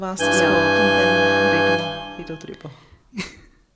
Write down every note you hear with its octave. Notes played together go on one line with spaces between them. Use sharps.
G2 E3 G#5 G6